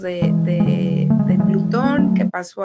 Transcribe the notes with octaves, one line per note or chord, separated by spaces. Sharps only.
E3 G#3
G#3
D3 F#3
A3
G#3
F#3
E3 G#3
B3
F#3 A3